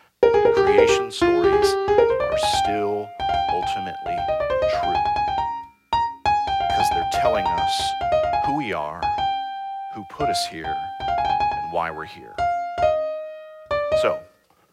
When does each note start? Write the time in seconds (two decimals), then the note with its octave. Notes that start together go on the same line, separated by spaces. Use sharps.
0.23 A#4
0.34 G#4
0.45 A#4
0.57 G4
0.67 G#4
0.78 A#4
0.89 G4
1.21 F4
1.44 G4
1.53 G#4
1.62 G4
1.88 G#4
1.98 A#4
2.10 C5
2.20 D5
2.32 D#5
2.43 G#5
2.53 G5
2.65 F5
3.20 G5
3.29 F5
3.34 G5
3.49 G#5
3.62 G5
4.06 F5
4.18 G5
4.28 D#5
4.40 D5
4.50 C5
4.62 D#5
4.73 F5
4.83 G5
4.95 G#5
5.05 G#5
5.16 G#5
5.28 G5
5.38 A#5
5.93 A#5
6.26 G#5
6.47 G5
6.60 F5
6.70 G5
6.80 G#5
6.91 G5
7.02 G5
7.14 F5
7.25 D#5
7.35 G5
7.46 A#5
7.58 G5
7.80 G5
8.01 F5
8.12 D#5
8.23 F5
8.33 G#5
8.44 G#5
9.03 G#5
9.18 G5
10.21 F5
10.64 G5
11.00 G5
11.08 F5
11.18 G#5
11.25 G5
11.30 G#5
11.40 G#5
11.51 G#5
12.38 F5
12.78 F5
12.82 D#5
13.71 D5
13.92 D#5